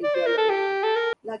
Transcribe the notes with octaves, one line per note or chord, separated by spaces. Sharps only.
D5
C5
A#4
A4
G4
A4
A#4